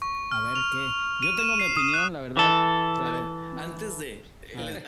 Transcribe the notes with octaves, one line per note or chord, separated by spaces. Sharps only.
C#6
F6
F7
D#7
E7
C7
D#6
F#6
E3 A4